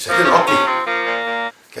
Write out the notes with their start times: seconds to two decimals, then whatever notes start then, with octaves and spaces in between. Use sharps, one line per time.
0.10 F3 A#3
0.25 C#4
0.29 C3 C4
0.48 C3 C#4
0.67 F3 C4
0.86 F3 A#3
1.05 A#2
1.24 A#2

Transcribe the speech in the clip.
sette notti che